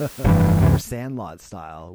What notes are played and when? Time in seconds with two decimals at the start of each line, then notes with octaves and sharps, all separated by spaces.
0.24 F1 G2 E3
0.60 C#2 F#2 C3 E3